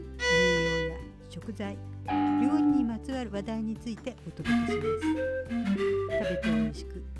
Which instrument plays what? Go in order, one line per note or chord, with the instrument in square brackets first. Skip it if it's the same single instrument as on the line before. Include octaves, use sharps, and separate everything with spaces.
[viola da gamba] B4
[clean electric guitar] D4 F#5 G#5
[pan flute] A#3
G#4
A4
D#4
C5
A#3
G3
G4
E5
C#5
A3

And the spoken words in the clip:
栄養や食材料理にまつわる話題についてお届けします。食べて美味しく